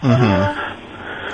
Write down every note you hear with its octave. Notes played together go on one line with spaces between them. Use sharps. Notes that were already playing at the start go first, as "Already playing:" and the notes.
E5
F#4
D4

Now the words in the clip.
Mm-hmm.